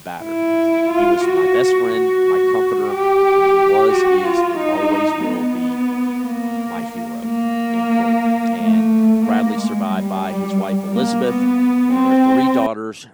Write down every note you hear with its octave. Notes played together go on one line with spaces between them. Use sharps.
E4
F4
F#4
F#4
G4
F#4
F4
D#4
B3
A#3
A#3
A3
A#3
G#3
G3
A#3
B3
C4